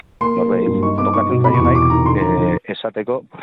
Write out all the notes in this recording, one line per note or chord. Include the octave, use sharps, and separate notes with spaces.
A#3 C6
A#3
F#3
G2
D#4 C#6
B3 D6
D#4 C#6
B2
C3 B5
C#6
E2
C#6
E2 D6
D#3 A#5
D3 C6
F3 A#5
D3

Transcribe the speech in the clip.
norbeai ez, tokatzen zaio nahi e, esateko